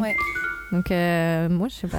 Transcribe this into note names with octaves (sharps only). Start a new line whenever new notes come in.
C7
D6
C#7
F#6
F6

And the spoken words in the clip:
Ouais. Donc euh, moi je sais pas.